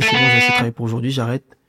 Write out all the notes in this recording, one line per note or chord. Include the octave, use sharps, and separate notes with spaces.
A3
A4
B3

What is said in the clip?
c'est bon j'ai assez travaillé pour aujourd'hui, j'arrête